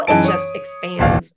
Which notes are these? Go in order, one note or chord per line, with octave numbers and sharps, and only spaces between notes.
F#2 E3 D#4 G#4 A5 D7
C#5 D#6
E1 A1 D#2 F5